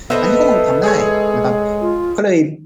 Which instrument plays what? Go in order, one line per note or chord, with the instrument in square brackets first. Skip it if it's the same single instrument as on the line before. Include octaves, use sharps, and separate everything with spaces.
[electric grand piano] B3 C5 [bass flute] A4 [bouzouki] B4 D#5 E5
[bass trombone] G#3 [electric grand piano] G#4 C#5 G#6
[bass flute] F4